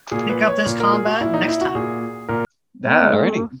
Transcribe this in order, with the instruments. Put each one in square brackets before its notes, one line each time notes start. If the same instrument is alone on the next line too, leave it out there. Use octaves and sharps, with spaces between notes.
[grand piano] A#2 G#4
B4
C#5
A#2
A#4
G#4
F#4
A#2 E4
D#4
E4
F#4
A#2 G#4
A#2 A#4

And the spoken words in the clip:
Pick up this combat next time. that Alrighty.